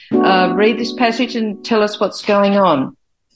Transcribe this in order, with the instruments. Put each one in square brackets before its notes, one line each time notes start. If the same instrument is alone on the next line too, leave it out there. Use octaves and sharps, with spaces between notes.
[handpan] A3 B3 D4 F#4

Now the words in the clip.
uh, read this passage and tell us what's going on?